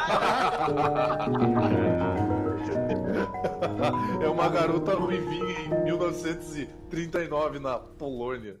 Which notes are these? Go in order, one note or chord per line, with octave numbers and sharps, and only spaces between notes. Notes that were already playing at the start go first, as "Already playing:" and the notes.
D#5
A#4
F#5
A#4
D3 G#4
D3 F#5
D#5
D4
B2 G#4
A#2 F#5
G#2 D#5
F#2 F4
F2 D#5
F#2 A#5
G#2 F#5
B4
A#4
D#4
B2 D#5
F#2 D#4
D5
B5
F#5
G#4
G#2 F5
B2 B4
B5
F#3 B4
F3 D#5
D#3 B4
D3 A#5
D#3 B4
F#4
F3
F#3 D#4
A#4
D#4
A#4
A#5
D#3
F3 D#5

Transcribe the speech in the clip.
Caralho, cara. É uma garota ruivinha em 1939 na Polônia.